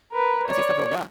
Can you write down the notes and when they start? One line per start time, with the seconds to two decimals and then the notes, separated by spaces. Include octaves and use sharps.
0.12 A#4 B4
0.48 C#5 D5